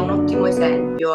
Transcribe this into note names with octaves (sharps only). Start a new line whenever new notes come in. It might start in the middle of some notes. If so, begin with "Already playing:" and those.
Already playing: F#1 F#2 D3 F#3
D4
B3
B3